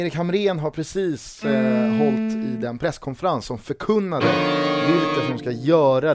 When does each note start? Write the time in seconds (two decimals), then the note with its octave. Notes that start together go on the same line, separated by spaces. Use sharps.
1.42 A3
4.21 D3 D#3 F3 B3 D#4 C#5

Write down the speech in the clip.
Erik Hamrén har precis eh, hållit i den presskonferens som förkunnade vilka som ska göra